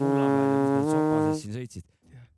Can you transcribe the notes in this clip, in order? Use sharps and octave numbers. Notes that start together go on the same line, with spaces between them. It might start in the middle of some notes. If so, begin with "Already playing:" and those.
Already playing: C#3
D#3